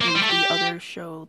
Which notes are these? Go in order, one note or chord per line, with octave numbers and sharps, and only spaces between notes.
A#3
C5
G3
A3
G4